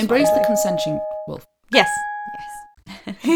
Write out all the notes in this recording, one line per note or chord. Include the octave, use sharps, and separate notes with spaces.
D#5 G#5
G#5 G#6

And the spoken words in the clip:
Embrace the consenting wolf, yes. Yes.